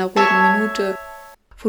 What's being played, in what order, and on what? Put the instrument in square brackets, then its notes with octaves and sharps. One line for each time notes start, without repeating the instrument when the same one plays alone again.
[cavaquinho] C#5 E5 A5